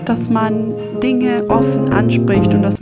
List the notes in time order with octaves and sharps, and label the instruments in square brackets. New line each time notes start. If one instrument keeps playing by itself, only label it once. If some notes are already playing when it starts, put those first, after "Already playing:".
Already playing: [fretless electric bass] D#3 [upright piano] F3
[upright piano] A#2
G#3
G#3
G#3
G#3
[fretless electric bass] C#3 [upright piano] C4
[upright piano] C4
[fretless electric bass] A#2
[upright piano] C3
[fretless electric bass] G#2 [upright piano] F3